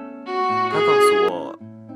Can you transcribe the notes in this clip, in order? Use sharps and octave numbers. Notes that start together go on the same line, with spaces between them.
F#4
G#4